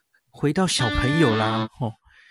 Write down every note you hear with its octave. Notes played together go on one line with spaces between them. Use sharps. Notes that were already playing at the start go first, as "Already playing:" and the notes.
D4
A2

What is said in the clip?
回到小朋友啦，哦。